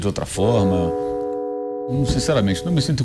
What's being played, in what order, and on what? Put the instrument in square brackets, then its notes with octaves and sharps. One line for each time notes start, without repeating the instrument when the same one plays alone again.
[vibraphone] D4 G#4 B4 F#5 B5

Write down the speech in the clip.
de outra forma. Hum, sinceramente, não me sinto